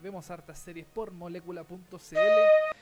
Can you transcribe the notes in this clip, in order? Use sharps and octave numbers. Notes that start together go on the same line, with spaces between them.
D#5